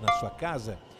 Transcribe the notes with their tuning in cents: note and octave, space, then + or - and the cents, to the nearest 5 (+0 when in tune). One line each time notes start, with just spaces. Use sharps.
F5 +0 D6 +0